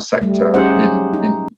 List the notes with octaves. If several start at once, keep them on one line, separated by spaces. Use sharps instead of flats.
G3 A3
C#4 D#4 G4 G#4 C5 F#5
F#3
D#4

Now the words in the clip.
sector in, in,